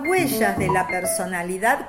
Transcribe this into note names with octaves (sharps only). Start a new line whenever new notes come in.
C7
C#3
A3
F5
D#2
B5
C7
E5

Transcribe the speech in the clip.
huellas de la personalidad